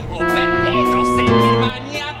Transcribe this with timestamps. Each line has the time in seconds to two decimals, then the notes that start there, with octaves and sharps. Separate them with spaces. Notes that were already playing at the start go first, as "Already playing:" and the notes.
0.20 F3 E4
0.74 B2 C#6
1.27 A#2 A3 A#3 C6